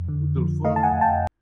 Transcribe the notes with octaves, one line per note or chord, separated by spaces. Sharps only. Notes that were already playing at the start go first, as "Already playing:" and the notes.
Already playing: F2
D3
F3
A3 D#5 F5
A5
F#5 G#5
F2
G5 A5